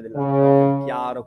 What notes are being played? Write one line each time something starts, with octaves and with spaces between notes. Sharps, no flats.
C#3